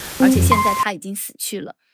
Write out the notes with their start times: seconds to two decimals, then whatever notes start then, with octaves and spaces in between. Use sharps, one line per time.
0.20 C4
0.35 F2
0.52 C6